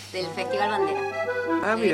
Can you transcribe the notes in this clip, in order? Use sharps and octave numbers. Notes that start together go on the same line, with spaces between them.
E3
B3
C5
A5
G4
G#5
E5
B4
E4